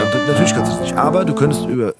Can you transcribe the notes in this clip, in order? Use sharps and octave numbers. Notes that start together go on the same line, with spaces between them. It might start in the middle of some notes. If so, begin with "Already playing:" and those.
Already playing: D5
D4
A2
A#1
C4
A3
A3
A#1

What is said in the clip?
ja. Natürlich Ja. kannst du das nicht. Aber du könntest über